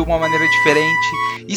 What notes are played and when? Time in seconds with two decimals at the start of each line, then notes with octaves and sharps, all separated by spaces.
0.22 B5
1.14 C#6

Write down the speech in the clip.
uma maneira diferente? E